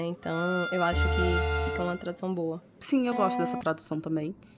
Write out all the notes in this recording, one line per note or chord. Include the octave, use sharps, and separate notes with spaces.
F5
D#2 D3
B3